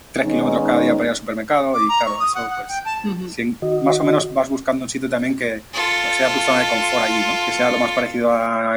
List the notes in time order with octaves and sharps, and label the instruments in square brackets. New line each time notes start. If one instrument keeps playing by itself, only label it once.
[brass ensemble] D#3 G#3 B3 C#4 D#4
[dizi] D6
A#5
C#6
D#6
F#5
F#5
G5
A5
[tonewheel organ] D#3 F#4 D#5
[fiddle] F4 A4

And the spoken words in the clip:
tres kilómetros cada día para ir al supermercado y claro, eso pues si más o menos vas buscando un sitio también que sea tu zona de confort allí, ¿no? Que sea lo más parecido a